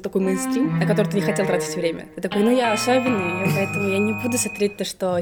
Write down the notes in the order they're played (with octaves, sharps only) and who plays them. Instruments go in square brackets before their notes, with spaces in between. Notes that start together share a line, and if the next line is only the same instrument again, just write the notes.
[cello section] C4
E3
D#3
[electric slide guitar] G#3 C4
[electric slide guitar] A#2 F4 A4 [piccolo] D#7
[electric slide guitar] G#2 D#3 F#3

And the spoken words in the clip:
такой мейнстрим, на который ты не хотел тратить время. Ты такой, ну, я особенный, поэтому я не буду смотреть то, что